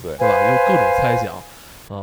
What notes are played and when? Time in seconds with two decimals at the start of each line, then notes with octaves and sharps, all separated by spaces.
0.19 B4 C5 F5 G#5